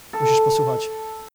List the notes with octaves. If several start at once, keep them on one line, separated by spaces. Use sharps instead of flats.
A4